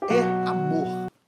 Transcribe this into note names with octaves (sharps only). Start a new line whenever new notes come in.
G4
B2 F#3 F#4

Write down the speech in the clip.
é amor.